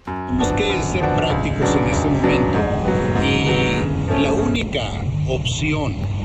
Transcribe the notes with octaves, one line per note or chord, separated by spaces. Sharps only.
F#2
F3 B3 D4 F#4
F#2
F3 B3 D4 F#4
C#2
C#3 F#3 B3 D4
C#2
C#3 F#3 B3 D4
G#2
F#3 B3
G#2
F#3 B3
C#3
F3 A3 C#4
C#3